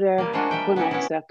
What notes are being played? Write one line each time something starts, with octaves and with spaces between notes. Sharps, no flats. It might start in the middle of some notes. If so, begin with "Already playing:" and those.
G3 A#3
F3 G#3 A#3 D4 F4 F#4
G3 E5 G5
B3 C#4 F#4 G4
B3 C#4 E4